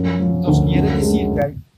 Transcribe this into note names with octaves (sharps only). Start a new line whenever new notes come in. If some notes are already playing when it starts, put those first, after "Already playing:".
Already playing: F#2 F3
F3
D2
F#2
G#3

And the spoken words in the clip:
Entonces quiere decir que hay